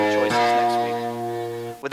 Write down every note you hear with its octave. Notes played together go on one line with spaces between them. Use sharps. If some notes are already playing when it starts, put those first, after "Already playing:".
Already playing: G#2
A#2